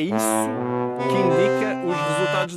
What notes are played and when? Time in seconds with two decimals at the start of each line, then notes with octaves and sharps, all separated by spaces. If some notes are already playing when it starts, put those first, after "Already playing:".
0.10 A2
0.55 B2
0.99 C3 B3
1.14 B3
1.29 C4
1.87 D3 D4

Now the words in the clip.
isso que indica os resultados